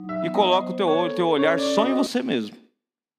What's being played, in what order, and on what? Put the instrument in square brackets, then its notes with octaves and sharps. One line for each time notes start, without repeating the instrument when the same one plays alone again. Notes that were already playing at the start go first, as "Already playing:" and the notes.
Already playing: [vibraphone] F#3 D#4
[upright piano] E5
[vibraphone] B3
[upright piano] D#5
[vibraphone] C5
[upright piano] C#5
[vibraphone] A4
[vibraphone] C#4 [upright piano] C#5
[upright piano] D5
[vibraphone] F#4 [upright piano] D#5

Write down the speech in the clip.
e coloca o teu, olho, teu olhar só em você mesmo.